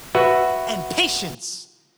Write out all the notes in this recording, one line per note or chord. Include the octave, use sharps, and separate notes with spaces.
F#4 B4 E5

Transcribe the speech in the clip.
and patience